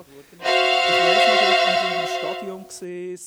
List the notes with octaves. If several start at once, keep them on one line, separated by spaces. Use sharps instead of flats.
F#4 C5 E5 F5